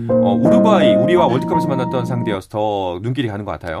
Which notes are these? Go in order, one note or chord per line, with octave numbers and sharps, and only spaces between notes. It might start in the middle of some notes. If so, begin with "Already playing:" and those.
Already playing: A#2
A#3 C5
C2 D#5
A#3 D#5
A#1 A#5
A#1 A#5
A#1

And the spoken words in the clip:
어, 우루과이, 우리와 월드컵에서 만났던 상대여서 더 눈길이 가는 것 같아요.